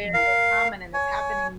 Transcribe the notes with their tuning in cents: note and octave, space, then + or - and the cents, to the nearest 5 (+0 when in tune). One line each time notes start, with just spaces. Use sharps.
A#4 +0 F5 +0
C#5 +15 G#5 +20